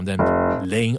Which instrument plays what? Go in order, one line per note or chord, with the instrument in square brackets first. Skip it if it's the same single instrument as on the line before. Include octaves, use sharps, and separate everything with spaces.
[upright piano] F1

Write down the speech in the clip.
of them laying